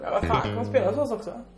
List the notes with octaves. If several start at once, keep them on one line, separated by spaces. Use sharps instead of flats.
E2
C3
G#2